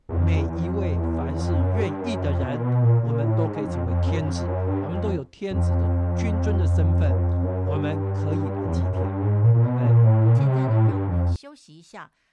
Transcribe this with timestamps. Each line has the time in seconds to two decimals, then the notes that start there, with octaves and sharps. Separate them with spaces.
0.09 E2
0.13 F2
0.35 E2
0.47 E2
0.55 F2
0.96 E2
1.38 F2
1.58 F#2
1.79 G2
2.00 F#2
2.21 F2
2.41 B2
2.53 A#2
2.61 B2
2.82 A#2
3.03 A#2
3.23 A2
3.45 G#2
3.64 F2
3.86 F2
4.07 F#2
4.20 F#2
4.27 F2
4.47 F#2
4.67 G2
4.88 F2
5.51 F2
7.09 F#2
7.16 F2
7.43 F#2
7.71 G2
8.65 E2
8.73 F2
8.81 F#2
8.92 F#2
9.01 G2
9.22 G#2
9.43 A#2
9.54 A#2
9.63 B2
9.84 A#2
10.04 A2
10.25 A#2
10.37 C#3
10.46 C3
10.67 A2
10.87 G2
11.07 F2